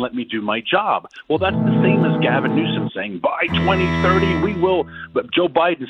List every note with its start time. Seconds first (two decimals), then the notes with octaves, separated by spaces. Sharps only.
1.46 B2 D#3 E3 A3
3.48 E2 E4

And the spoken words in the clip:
let me do my job? Well, that's hmm. the same as Gavin Newsom saying by 2030 we will. But Joe Biden